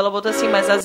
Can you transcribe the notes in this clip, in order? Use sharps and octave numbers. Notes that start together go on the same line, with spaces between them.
C#4 E4 G4 A#4 C#5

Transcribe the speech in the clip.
Ela botou assim, mas às